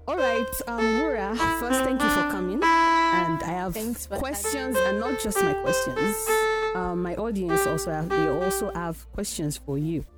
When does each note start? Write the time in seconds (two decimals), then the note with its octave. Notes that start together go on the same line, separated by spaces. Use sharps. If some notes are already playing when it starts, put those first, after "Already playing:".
0.18 C5
0.78 A4
1.39 E4
1.70 C4
2.00 D4
2.61 E4
4.44 A4
4.74 C5
5.05 A4
5.35 G4
5.67 C5
5.96 A4
6.27 A4
7.49 G4
8.10 G4
8.41 G4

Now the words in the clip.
All right, um, Wura, first thank you for coming. And I have questions and not just my questions. Um, my audience also have they also have questions for you.